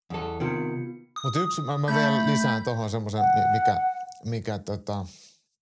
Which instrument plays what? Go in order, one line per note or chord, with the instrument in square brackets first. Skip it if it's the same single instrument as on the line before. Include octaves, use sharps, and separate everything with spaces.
[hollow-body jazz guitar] E2 A4
[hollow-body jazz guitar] C3 D#3 [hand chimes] B3 F4 C#7
[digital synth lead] D#6
[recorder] A3 [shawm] B5 [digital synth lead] G6
[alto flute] F#5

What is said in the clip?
Mutta yksi, mä, mä vielä lisään tuohon semmoisen, mikä, mikä tota,